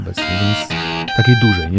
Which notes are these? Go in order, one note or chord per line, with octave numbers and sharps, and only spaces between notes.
D#4 F5
E2
G5